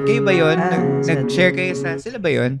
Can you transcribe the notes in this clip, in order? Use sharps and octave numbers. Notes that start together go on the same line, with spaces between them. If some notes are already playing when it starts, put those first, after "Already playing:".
Already playing: C#3
F#4
C#3
C#3
C#3